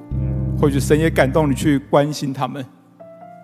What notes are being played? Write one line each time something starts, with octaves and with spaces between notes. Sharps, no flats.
C2 G#2